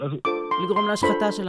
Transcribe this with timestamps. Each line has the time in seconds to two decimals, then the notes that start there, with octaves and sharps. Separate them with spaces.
0.25 D4 F4 A4 C5 D6
0.51 C6
0.76 C6
1.03 D4 F4 A4 C5 B5